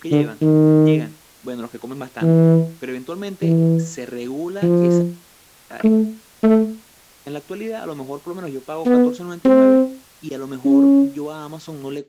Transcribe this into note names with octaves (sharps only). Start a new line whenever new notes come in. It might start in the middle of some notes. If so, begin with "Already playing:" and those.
D3
D#3
E3
E3
F3
A3
A3
B3
C4
C#4